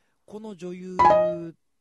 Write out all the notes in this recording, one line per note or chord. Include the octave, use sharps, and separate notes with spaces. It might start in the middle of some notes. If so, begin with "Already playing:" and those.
B5
G#5
D#5